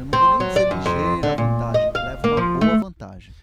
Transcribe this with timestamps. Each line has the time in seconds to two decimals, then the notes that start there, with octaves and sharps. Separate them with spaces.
0.13 C4
0.40 F#3
0.56 D5
0.71 F#2
0.86 F2
1.23 D3
1.38 A#2
1.74 D#5
1.95 F5
2.24 A#3
2.37 F3
2.61 A3